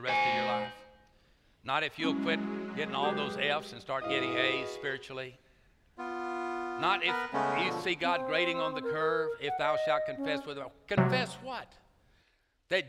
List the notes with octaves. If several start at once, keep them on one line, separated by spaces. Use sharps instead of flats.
C5 G#5
F#3 G#3 C#4 E4
G4 G#4 B4
G#2 E4 F#4 G#4 B4 D#5 F5 D#6
B3 F4
B3 A#4 B4
C#3 G#3 A3 B3 C#4
B2 D3 F3
C4
A#4
F#5
D#5
C#4
C3 F#3